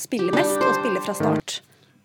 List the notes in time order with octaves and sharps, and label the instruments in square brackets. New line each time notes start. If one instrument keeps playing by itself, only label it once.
[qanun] G4
[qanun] G3 G4 [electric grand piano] D4
[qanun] C5
[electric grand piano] G#2 D#3 A3